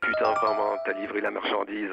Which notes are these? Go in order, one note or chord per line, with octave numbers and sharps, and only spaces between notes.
F6
D#5
G5
D6
E5